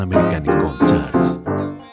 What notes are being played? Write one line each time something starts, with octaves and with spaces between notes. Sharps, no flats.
G#2 F3 C4 D#4
D#2 D3 G3 A#3 F4
D2 D3 F3 G#3 C4
D2 C3 F3 C4 F4
G1 G2 D3